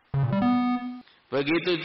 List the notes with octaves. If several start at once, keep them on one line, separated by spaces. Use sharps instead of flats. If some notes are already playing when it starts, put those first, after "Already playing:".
C#3
A#2
G3
B3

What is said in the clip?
Begitu